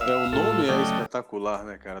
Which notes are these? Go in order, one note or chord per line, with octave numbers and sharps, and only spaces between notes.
E5 F5 E6
A2 F4 A4 E6
C#3 F#3 A3 D5 D#5 G5